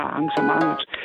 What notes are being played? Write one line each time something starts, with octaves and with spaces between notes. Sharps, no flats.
G#5
C#3 B4
C#5 D#5 F5